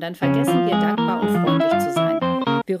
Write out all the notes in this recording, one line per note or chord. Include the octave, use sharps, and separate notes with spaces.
F2 C#3 C#4
E3 F3 F4
F2 G#3 G#4
E3 A#3 A#4
G2 G#3 G#4
F3 F4
E3 C#4 C#5
E4 E5
G2 F4 F5
E3 E4 E5
F2 C4 C5
C5
C#3 A#3 A#4